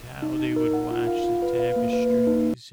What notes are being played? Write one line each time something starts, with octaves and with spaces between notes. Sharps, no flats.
D#4
D#4
A#4
F#5
F4
F5
F4
B4
F5
A#3
B4
A#3
D#4